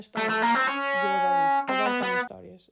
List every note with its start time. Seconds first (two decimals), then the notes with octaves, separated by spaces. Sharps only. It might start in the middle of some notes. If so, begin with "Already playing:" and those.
0.17 A3
0.29 A3
0.42 A#3
0.55 C4
0.67 C#4
1.69 C4
1.86 B3
2.02 B3